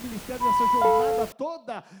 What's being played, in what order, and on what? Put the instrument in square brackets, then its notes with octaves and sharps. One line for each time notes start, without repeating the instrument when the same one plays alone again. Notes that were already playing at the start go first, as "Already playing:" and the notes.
[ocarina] B5
[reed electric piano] A4 F5